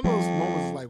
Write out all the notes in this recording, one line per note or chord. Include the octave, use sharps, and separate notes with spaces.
F2 F3 G3